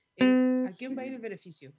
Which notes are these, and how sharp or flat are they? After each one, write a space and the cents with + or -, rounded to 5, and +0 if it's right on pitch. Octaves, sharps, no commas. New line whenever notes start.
C4 -45